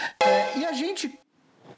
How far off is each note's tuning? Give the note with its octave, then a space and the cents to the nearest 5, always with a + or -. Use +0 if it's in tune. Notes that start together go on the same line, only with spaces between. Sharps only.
C5 -30 E5 +0 G#5 +0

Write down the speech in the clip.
É, e a gente,